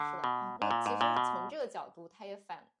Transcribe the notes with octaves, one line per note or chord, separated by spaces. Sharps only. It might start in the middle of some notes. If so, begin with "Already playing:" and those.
Already playing: D3
B2
G#2
A#2
G#2
A#2
B2